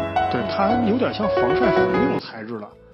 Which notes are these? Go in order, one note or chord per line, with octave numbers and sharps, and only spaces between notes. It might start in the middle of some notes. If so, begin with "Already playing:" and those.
Already playing: F#2 E3 G#3 E5
F#5
E5
G#2 E3 A#3 C#4 F#5
C#5
F#4
F#4
E4
A#2 F#3 B3 F#4
G#4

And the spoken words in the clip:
对，嗯它有点像防晒服那种材质了。